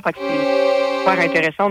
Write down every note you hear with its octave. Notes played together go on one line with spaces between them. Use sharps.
C#4 G4 C5